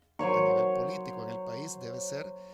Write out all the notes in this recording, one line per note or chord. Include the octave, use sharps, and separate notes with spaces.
F#3 C5 C#5 C#6